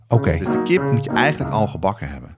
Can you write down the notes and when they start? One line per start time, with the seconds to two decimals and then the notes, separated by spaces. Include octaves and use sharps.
0.14 C#3
0.45 F#3 A#3 D#4
0.77 C#3
1.08 F#3 A#3 D#4
1.41 C#2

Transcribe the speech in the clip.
oké, Dus de kip moet je eigenlijk al gebakken hebben.